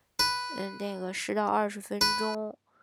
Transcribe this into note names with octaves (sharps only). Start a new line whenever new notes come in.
B4
B4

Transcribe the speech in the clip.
嗯，那个十到二十分钟